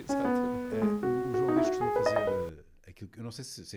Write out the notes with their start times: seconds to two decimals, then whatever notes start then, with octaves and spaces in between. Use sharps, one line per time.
0.09 C#4
0.25 B3
0.72 A3
0.82 G#3
1.03 F#4
1.34 F#4
1.48 D#4
1.56 E4
1.64 F#4
1.81 G#4
1.96 B4
2.06 D#5
2.16 D#5
2.27 B4